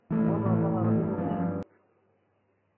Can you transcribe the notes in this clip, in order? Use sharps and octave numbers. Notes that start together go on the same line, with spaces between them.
E3 A3
A2
E3 A3
A2
E3 A3
G2
F3 A3 C#4
G2